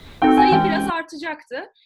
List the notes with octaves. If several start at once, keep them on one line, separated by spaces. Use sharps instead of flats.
C4 D#4 F#4 A4 G5
G#5
E3 G#3 C#4 G5